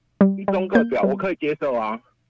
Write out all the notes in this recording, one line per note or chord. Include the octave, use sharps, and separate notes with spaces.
G3
G3
A#3 G6
G3